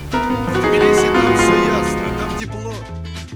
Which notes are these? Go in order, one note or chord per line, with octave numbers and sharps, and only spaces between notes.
B3 A#4
B3
F3
F#4
D#4 G#4
G#3 F#4
G#3 F#4
B3 F4
G#3 F#4
F4
F3